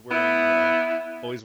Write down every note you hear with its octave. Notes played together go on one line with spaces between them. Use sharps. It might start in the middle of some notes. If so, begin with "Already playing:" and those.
B3 E4